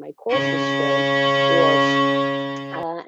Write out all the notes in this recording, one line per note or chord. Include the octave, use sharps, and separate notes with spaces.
C#3 C#4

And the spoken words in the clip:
my courses shared was uh,